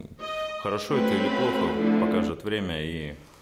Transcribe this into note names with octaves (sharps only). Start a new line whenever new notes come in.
D#5
A3 C4 C#4 F#4 B4 B5
D3 F3 A3 C4 E4